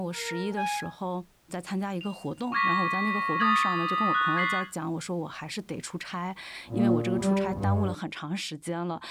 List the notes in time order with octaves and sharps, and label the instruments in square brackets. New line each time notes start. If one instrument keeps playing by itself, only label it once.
[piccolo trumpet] A#4
G#5
[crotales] F7
C#6 D6 F6 G#6 A#6 B6
C#6 D#6 F6 G#6 A6 F#7
F#6
G#6 B6 C7 F#7
[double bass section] A#2
G3
G2